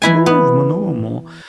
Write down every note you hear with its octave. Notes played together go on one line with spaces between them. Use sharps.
E3 E4 G#5
B3